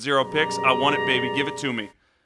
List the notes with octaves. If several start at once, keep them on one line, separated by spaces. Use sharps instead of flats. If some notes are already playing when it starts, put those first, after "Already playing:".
F#2 B2 G3 G#4 D5 A#5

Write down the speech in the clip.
zero picks, I want it, baby. Give it to me.